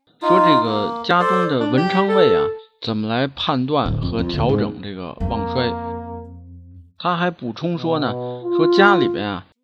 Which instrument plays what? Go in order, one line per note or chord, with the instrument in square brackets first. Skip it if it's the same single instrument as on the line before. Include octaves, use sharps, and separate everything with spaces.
[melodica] D#4 F4
A#3
A4 C5 D5 C6
[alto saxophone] D4
G4
A4
[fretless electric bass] D1
F2
F2
D2
G#2
[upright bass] F2 [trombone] A#3
[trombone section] B2
F4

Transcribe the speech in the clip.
说这个家中的文昌位啊，怎么来判断和调整这个旺衰？他还补充说呢，说家里边啊